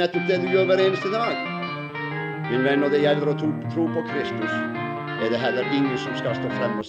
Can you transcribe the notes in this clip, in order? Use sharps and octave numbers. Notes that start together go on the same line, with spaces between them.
F3 G5
C3
G5
C3
D3 D#5
D#5
D3 D5
C4 F5
F3 D5
D3 D5
D3
A#4
D#3 G#4
D#3
G4
C4
G3
D#3
D#3
A#2
A#2
A#3
G3 F4
A#2
D#4
A#2
D3 F4
D3
F4
A#3
G3 G4
D3 G#4
D3 G4
C3 D#4
C3 F4
G#3 D#4